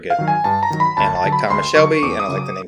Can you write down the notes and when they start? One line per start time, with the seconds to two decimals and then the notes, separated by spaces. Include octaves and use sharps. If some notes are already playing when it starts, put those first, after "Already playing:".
0.10 F5
0.18 D#3 F#3
0.28 G#5
0.44 G2 A5
0.63 A#5
0.70 D#3 F#3
0.80 B5
0.97 D2 A5
1.15 A5
1.24 D3 F#3
1.32 B5
1.50 D2 C6
1.75 D3 F#3 C#6
2.02 E2 D6
2.20 D#6
2.28 C#3 F#3
2.38 D6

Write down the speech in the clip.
good. And I like Thomas Shelby, and I like the name